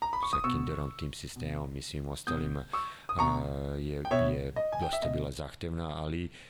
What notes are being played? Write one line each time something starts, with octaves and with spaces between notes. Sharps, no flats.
A#5
B5
C#6
D#6
B2 C#6 E6
B2
B2 D#6 G6
C#6 E6
D#6
B2 A#5 C#6
G5
B2 C#5 E5
D#5
G#5
G5
E5
B2 D#5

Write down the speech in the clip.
sa Kinderom, tim sistemom i svim ostalima a, je, je dosta bila zahtevna, ali